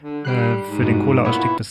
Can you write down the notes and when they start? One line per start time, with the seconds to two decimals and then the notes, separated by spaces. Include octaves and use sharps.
0.02 D3
0.25 G3 F#6 C7 D7
0.64 G#2
0.82 G2 B2
1.25 A#2 B3 E4 C#5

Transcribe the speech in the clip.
Äh, für den Kohleausstieg bis